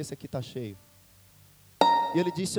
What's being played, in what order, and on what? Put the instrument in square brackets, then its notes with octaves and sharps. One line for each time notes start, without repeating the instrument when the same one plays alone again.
[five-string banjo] A#5